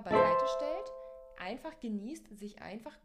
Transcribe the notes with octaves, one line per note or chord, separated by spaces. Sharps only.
C5 D5 E5 A5